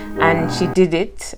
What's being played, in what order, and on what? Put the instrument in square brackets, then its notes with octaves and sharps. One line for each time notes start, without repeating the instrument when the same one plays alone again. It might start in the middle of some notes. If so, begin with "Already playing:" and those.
Already playing: [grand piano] G#3 D#4
[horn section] G2 [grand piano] D#4
[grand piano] B2